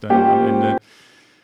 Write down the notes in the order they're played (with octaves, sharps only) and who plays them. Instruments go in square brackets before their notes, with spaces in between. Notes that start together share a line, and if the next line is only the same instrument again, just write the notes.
[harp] A#3 C#4 F4 C5 [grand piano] G4